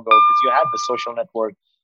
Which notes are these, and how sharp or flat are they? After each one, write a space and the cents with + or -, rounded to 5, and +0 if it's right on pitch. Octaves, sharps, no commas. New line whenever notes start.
D6 +35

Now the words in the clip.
go? Because you had the social network